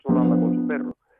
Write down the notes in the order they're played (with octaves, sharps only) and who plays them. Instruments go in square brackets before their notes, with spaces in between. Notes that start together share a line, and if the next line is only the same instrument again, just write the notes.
[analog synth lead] F3 [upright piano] B3 D4